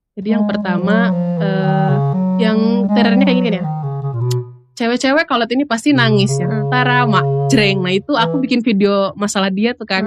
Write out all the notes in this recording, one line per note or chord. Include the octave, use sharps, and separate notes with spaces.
G#3
G3
F3
F#3
F3
E3
D#3
C#3
F#3
G3
G#3
G3
F#3
F3
D#3
C#3
C#3
A#2
B2
C3
C#3
E3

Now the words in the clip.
Jadi yang pertama, eh yang terornya kayak gini kan ya. Cewek-cewek kalau ini pasti nangis ya. Heeh. Tara, mak, jreng. Nah itu aku bikin video masalah dia tuh kan.